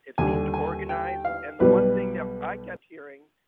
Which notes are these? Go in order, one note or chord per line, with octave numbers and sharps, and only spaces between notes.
D#2 D3 G3 G#5
G#5
G5
F5
B1 B2 G3 B4